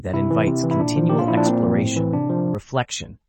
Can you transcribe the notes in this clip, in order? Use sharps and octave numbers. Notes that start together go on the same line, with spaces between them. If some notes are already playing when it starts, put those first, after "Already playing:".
C3 E4
E3
C3
E3
E4
A#2 D4
F3
A#2 G4
F4
F3 E4
D4
A#2 C4
F3
A2
E3
C3 D4
F3